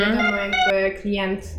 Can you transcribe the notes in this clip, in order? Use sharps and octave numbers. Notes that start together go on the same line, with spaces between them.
F5
F#5